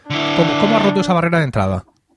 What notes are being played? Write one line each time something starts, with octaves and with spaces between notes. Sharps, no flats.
D3 D4 E4